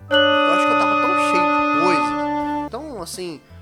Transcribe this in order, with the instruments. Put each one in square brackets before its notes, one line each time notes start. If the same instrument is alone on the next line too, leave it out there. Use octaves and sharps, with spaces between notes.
[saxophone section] D4 [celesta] C#5 F#6 F#7 [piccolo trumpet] D#6